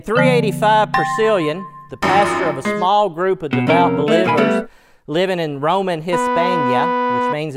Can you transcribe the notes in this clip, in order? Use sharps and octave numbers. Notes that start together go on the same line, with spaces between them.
D3 F3 B3
G5 C6 A6 A#6
G#1 F#2 F3
G#3
B2
F2 C3 C#4 A#4
A3 E4
C2 A#2 A#3 G#5 B5
G3 A3 B3 A4
B3